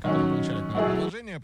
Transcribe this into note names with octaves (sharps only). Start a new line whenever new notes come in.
D#3 F#3 C#4
F#3 A3 E4 G#4